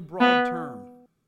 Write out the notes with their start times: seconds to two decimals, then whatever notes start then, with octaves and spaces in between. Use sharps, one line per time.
0.20 B3